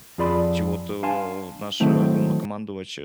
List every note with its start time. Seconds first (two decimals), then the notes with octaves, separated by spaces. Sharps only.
0.18 F2 F4 G#4 D5 B5 C6
1.03 D4 F5 G#5 A5 C6
1.80 D#3 F#3 A3 C4 E4